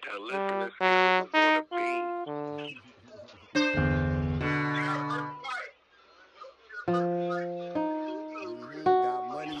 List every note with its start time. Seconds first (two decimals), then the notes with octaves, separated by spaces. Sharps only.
0.31 G3
0.81 F#3
1.34 D#4
1.73 F4
2.26 D3
3.55 D4 C5
3.74 G1 E2
4.41 B2 D3
6.88 F3
7.75 D#4
8.86 F#4